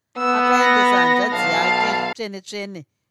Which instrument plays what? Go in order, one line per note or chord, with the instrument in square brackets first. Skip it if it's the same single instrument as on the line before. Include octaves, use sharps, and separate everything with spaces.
[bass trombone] B3 [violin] E6
[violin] A#6
[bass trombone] B1 [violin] F5 A5